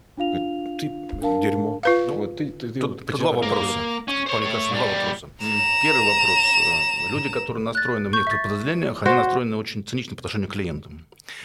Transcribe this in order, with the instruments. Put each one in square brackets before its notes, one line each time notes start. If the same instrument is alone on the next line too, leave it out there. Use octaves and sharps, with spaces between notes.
[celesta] D4 F4 F5 F7
D4 A#4 F5 A5
[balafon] F4 B4 F5
[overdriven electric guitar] A#3
C#4
C5 C#5
A3 C#5
A#2 G3
[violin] A#5 E7
[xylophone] F#6 A6
C#6 G6
E5 A6
[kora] F#4 C5